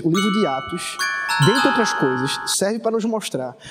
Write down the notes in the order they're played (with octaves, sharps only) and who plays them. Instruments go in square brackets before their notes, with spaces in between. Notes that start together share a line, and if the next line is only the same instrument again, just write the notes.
[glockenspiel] D6 E6 F#6 C#7 F#7
C#6 F#6 G#6 A6 D7
A5 A#5 E6 F#6 G#6
C6 F6 F#7 G7
G#5 A5 D#6 E6 F#6 G#6